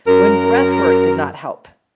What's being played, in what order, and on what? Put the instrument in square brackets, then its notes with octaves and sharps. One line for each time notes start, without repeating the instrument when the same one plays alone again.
[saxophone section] F#2 A#4